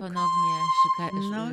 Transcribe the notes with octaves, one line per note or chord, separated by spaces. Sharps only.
C6